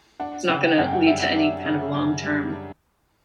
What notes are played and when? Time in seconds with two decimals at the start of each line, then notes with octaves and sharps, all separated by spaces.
0.20 D4 F#5
0.49 C#3 G5
0.78 F#2 F#5
0.86 G5
0.93 F#5
1.07 G3 E5
1.36 D4
1.65 C#3
1.94 F#2
2.23 G3
2.52 D4